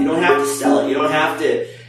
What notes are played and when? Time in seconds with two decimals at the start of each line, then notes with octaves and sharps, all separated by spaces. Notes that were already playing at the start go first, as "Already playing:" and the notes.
Already playing: C#4
0.29 G#4
0.65 C#4
1.00 A4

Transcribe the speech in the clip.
You don't have to sell it. You don't have to